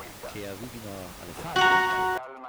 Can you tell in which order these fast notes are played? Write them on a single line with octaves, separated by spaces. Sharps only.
F#4 F#5 A#5